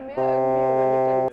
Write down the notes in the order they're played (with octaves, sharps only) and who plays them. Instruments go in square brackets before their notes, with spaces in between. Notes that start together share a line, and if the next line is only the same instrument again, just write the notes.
[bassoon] C3